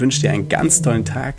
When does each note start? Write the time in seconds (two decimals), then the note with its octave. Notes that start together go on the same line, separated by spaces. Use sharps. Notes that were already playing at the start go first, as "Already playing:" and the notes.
0.13 D3
0.36 D#3
0.60 F3
0.71 D#3
0.83 D3
0.95 G2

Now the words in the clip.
wünsche dir einen ganz tollen Tag.